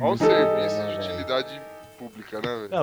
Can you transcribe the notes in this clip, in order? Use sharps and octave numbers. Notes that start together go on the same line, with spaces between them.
E3 D#4 G4 A4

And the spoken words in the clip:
muito poder, serviço né, de velho? Pública, né, velho? Ah,